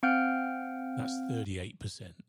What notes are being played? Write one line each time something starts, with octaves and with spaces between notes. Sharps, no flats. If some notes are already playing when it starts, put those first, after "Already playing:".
C4 F5 F#5 F6 G6 D7